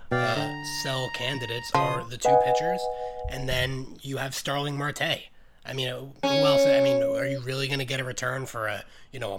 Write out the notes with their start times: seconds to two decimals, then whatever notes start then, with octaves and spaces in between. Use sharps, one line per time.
0.12 B2 D5 F5 G5
0.36 D3 G5 A#5
1.75 C#3 F3 C6 D#6
2.25 B4 D#5 F#5 G#5
6.23 C#4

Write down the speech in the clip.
uh, sell candidates are the two pitchers, and then you have Starling Marte. I mean, who else? I mean, are you really going to get a return for a you know a